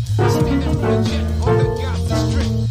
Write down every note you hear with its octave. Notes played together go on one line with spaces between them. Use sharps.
C#3 F3 A#3 F#4
D#4
C#4
D#4
A#1 A#2 A3 F#4
C3 F3 A#3 A4
D#2 D#3 A3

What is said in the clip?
Stand in front of Jet on the Gaza Strip.